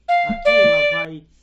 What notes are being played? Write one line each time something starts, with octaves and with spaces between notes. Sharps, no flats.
F5
D5